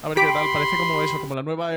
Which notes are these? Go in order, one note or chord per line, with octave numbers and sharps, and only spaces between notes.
G4 B5 C6 B6 D7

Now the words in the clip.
A ver qué tal. Parece como eso, como la nueva.